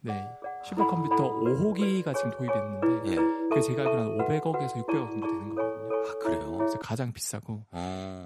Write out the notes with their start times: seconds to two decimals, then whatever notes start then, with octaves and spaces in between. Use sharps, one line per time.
0.08 G#4 D5 F#5
0.42 G#4 D5 F#5
0.77 E4 A4 D5 F#5 B5
1.11 E4 A4 D5 F#5 B5
1.45 F#4 B4 D5
1.79 F#4 B4 D5
2.14 G#4 C#5 G#5 C#6
2.48 G#4 C#5 G#5 C#6
2.82 E4 G#4 B4 D5
3.17 E4 G#4 B4 D5
3.51 A4 E5 A5 C#6
3.85 A4 E5 A5 C#6
4.19 F#4 B4 F#5
4.54 F#4 B4 F#5
4.88 E4 G#4 D5 A5 C#6
5.22 E4 G#4 D5 A5 C#6
5.57 A4 C#5 G#5 C#6
5.90 A4 C#5 G#5 C#6
6.25 E4 G#4 C#5 E5
6.59 E4 G#4 C#5 E5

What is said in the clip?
네. 슈퍼컴퓨터 5호기가 지금 도입됐는데 아. 예. 그게 제가 알기로 한 500억에서 600억 정도 되는 거거든요. 아, 그래요. 그래서 가장 비싸고 어.